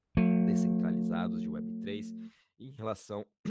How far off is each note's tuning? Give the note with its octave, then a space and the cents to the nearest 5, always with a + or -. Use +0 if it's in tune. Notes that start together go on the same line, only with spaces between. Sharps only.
F#3 -40 A3 +35